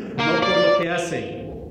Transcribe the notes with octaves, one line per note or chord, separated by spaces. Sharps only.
A#3
D5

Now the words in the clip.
no por lo que hace,